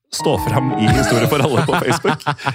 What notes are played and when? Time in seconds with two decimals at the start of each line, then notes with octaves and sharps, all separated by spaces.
0.19 D#3 A#5
0.38 A5
0.46 D#3
0.53 G#5
0.71 G#3 F#5
0.84 F#5
0.97 G#3 E5
1.09 D#5
1.15 C#5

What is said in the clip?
Stå fram i Historie for alle på Facebook.